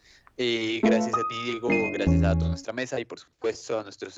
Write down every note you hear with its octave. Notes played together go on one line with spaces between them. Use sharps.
A3 F4 B4
D#6
G1 C7 D#7
E2 C#4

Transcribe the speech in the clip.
Eh, gracias a ti, Diego, gracias a toda nuestra mesa y por supuesto a nuestros